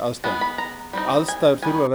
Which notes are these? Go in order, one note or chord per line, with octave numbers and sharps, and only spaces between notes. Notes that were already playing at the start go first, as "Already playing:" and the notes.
G#3 B3 A5
B5
A#5
G3 C4 D#4
G#5
D#3 G3 B3 G#5